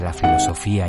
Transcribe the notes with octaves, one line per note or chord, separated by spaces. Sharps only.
G#1 F#5